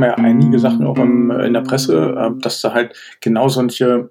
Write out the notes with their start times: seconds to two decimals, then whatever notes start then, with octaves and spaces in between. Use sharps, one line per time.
0.18 A#2
0.96 C3